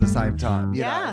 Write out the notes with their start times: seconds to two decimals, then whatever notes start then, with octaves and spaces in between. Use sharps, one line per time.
0.01 F1 G2 G3 A3
0.14 G1 G#2 B2
0.31 D#2
0.48 G2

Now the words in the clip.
the same time. You Yeah.